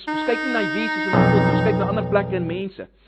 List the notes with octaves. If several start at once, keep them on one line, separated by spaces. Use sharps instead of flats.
D#4
B1 F2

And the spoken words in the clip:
Ons kyk nie na Jesus en na God nie, ons kyk na ander plekke en mense.